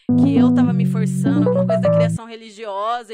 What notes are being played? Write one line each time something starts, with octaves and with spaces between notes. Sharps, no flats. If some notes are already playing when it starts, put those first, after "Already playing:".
A2 E3 B3
C#4
B3
C#3 F#3
B2 F#3 C#4
D4
B4
C#5
E5
A2 E3 D5